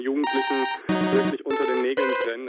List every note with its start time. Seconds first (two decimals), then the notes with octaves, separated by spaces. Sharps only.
0.24 G5 A#5
0.89 F#3 D#4
1.50 A4
1.97 B4 C5